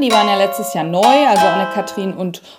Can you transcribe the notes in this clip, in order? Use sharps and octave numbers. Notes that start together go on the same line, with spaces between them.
C#5 F5 C6
C#5 D#5 G#5
E4 C5 G#5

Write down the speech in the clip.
die waren ja letztes Jahr neu, also Anne-Kathrin und